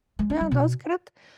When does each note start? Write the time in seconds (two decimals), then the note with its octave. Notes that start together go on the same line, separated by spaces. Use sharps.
0.19 G#3
0.30 D4
0.41 G3
0.51 B2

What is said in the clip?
ja doskrat.